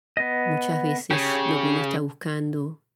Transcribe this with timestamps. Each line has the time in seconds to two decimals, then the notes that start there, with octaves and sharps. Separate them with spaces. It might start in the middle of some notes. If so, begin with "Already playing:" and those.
0.17 B3 D#5
1.11 C#3 G4 C#5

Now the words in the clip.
muchas veces lo que uno está buscando